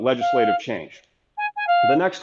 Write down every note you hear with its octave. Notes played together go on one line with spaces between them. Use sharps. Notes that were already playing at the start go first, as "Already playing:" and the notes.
F5
G#5
G#5
F5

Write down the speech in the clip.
legislative change. The next